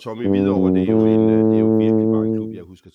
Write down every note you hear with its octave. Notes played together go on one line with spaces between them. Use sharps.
G2
F#2
A2